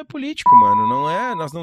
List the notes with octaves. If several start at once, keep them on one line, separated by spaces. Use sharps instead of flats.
B5